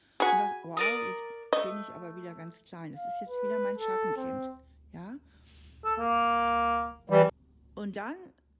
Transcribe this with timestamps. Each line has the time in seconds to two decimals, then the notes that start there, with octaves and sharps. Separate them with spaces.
0.20 F#4 G#4 G#5 B5
0.77 A#4 D5 D#6
1.53 A3 D#5
2.96 F5
3.28 B4
3.78 A4
4.17 C4
5.85 A4
5.99 A#3
7.10 E3 G3